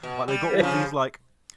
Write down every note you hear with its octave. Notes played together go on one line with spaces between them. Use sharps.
B2
G3
C#3 F3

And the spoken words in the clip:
Like they've got all these like